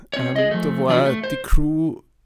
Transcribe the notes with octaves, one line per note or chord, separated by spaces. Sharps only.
C4 C#5
G#4 D#5
F3 A3
E3 F3 C#4 D4 F#4
A3
C5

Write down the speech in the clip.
Ähm, da war die Crew